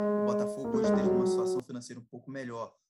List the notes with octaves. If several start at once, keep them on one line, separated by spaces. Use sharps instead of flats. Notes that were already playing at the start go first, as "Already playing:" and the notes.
Already playing: G#3
A#3
A3
G#3
G3
F#3